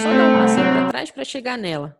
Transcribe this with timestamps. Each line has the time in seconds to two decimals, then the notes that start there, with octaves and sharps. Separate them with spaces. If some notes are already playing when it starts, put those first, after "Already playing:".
Already playing: A3
0.11 C4
0.34 C2
0.57 F#3 C4